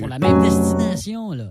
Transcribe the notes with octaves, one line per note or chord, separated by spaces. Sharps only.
F1 F#3 C#4 F#4 G#5